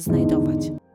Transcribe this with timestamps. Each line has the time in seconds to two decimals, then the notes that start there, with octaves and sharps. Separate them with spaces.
0.06 E2
0.09 G#2
0.12 D3